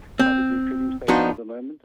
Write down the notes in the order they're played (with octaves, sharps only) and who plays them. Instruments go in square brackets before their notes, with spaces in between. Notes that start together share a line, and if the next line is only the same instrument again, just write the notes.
[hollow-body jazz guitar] C4
F3 B3 D4 D#4 F4 F#4